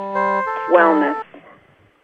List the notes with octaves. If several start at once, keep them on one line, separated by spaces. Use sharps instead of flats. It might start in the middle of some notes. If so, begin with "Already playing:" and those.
Already playing: G3
C5
A4
G3